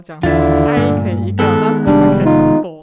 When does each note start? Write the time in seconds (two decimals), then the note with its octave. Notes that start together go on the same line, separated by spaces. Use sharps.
0.23 D#2 D3 E3 E4 F4
0.77 G2 A#2 A3
1.39 D#3 G#3 B3 A4
1.87 F1 G3 D4
2.25 D#4 F4